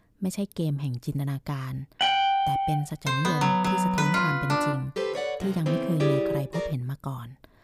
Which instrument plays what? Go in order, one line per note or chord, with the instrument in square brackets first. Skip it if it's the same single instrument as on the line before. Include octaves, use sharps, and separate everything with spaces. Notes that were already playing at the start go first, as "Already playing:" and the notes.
[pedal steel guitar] F#5 G5
[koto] C5
B3
F#3
F#3
B4
F4
D4
[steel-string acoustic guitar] G4 A4 B4 C5
B4 C#5 D5 F#5
A2 C3 F#3 G#3 A#3 F#4
C#3 E3 B3 C4
C#3 G3 E4 G4 G#4 D5
F#4 G#4 A#4 D5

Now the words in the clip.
ไม่ใช่เกมแห่งจินตนาการแต่เป็นสัจจานิยมที่สะท้อนความเป็นจริงที่ยังไม่เคยมีใครพบเห็นมาก่อน